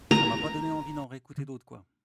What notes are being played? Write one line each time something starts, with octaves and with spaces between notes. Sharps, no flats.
A#5